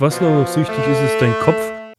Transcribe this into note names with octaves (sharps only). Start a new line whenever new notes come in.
B2 F3
A3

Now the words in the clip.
Was nur noch süchtig ist, ist dein Kopf